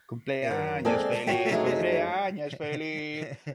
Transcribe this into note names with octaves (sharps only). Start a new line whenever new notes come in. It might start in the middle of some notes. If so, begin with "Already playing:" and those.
D#3
G#3 A#3 C4 A4 D5 G#5
F#4 C#5 G5
F#2 E3 F#3 G#3 A3 D#4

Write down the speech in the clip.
Cumpleaños eh, feliz, cumpleaños feliz,